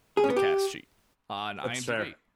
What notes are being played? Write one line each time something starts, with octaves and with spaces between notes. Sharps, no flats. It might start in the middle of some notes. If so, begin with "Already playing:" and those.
G#4
C#4
B3
G4